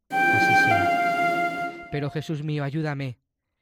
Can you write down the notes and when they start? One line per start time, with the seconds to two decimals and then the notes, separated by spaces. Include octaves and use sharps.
0.14 G5
0.71 F5